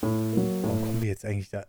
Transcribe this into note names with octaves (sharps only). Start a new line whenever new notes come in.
A2
F#3 A#3
A2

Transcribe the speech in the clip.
warum kommen wir jetzt eigentlich da?